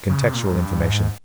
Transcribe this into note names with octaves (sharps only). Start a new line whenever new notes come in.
C#3
C3
A#2
G#2
G2
G#2